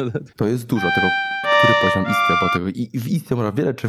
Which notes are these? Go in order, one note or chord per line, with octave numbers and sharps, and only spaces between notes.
G5
D5 A#5
F5 D6